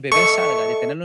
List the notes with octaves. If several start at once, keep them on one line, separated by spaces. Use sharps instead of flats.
A4 D#5 E5 C#6